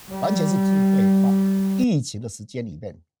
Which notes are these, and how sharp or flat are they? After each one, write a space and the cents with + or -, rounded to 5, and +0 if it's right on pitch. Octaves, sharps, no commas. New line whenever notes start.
G3 -20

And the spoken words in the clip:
完全是智慧化。疫情的时间里面，